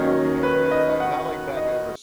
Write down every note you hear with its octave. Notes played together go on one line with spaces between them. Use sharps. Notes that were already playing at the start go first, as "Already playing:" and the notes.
Already playing: D#2 D#3 F#3 C#4 D#5
B4
D#5
F#5
D#5